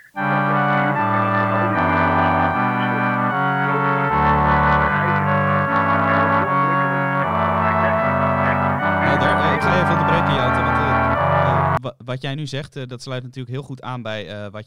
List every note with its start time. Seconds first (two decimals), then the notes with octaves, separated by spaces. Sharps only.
0.16 C#3 G3 D4 G5
0.55 F#5
0.94 A2 G3 D4 A5
1.73 F#2 E3 B3 D4 G5
2.51 B2 G3 B3 D4
3.29 C#3 F#3 C#4 F#5
3.69 A4
4.08 D2 D3 F#3 A3 D4
4.47 B4
4.86 G2 D3 G3
5.25 C#5
5.65 G2 E3 A3 C#4
6.04 C#5
6.43 C#3 F#3 C#4 C#5
7.21 F#2 E3 A3 D5
7.61 E5
8.00 F#2 C#3 G3 B3
8.78 F#2 E3 G3 D4 F#5
9.57 F#2 D3 G3 C#4 G5
9.96 A5
10.35 E2 B2 A3 C#4 G5
11.13 F#2 C#3 E3 D5